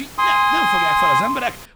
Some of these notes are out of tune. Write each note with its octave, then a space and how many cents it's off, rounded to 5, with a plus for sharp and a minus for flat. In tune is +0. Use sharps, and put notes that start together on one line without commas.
G#5 -25 C6 +0 D#6 +15